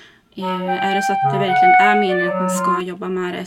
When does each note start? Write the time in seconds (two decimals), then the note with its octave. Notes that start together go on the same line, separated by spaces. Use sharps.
0.39 F#3
0.68 G5
1.24 C#3
1.48 F#5
2.09 D5
2.26 F#3
2.55 F4